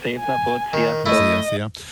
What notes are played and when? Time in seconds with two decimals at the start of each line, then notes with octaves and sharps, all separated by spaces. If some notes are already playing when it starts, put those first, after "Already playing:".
0.19 G#5
0.73 D#3
1.06 A3 E4 D#5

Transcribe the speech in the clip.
szép napot, sziasztok! Szia, szia!